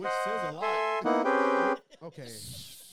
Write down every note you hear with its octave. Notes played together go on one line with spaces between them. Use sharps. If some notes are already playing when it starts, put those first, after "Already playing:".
C5 D#5 F#5
A4 E5 G#5 C6
A#3 B3 D#4 E4 F#5
C4 C#4 G4 G#4 B4 G5